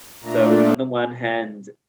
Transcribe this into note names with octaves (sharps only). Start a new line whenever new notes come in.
A#2 A3 D4 A#5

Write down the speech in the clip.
So on the one hand,